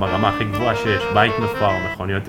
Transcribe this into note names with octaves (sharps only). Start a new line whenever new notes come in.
F3 A#3 D4
D4
E4
A#3
C4
A#3
A#3
A3
A#3
C4
E4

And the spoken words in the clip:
ברמה הכי גבוהה שיש, בית מפואר, מכוניות